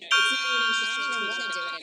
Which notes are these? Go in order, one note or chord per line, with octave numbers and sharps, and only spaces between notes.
C#6 F6 G6 D7 F7 G7